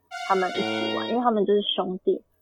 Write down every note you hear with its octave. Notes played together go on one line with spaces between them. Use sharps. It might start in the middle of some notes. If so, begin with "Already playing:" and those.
F5 F#5
A2 A#4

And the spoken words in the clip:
他们一起玩，因为他们就是兄弟。